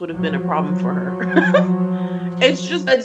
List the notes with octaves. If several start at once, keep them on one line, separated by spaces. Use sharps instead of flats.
F3 F#3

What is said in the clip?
would have been a problem for her. it's just that